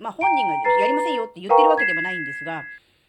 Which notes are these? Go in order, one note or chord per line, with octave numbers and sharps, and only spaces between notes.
G5 A#5 D7
B4 A#5 A6 C7
A#4 B4 F5 G5 A#5 C#6
G#6 B6 C7 E7